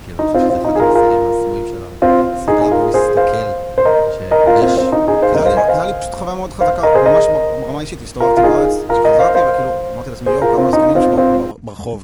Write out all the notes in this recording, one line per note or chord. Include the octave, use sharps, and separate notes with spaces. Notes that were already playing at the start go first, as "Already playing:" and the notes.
D#4
C4 F4
C4 F4
D#4
G#4
F4 A#4
F4 A#4
C4 F4
D#4 G#4
G#4
F4 A#4
G#4 C5
C5 F5
C5
A#4 D#5
A#4 D#5
F4 A#4
C4 F4
C4
D#4
D#4 G#4
C5 F5
A#4 D#5
C5 F5
D#5 G#5
C5 F5
C5 F5
A#4 D#5
G#4 C5
A#4 D#5
F4 A#4
F4
D#4 G#4
F4 A#4
A#4 D#5
C5 F5
C5 F5
G#4 C5
F4 A#4
C4 F4
D#4
C4 F4
C4 F4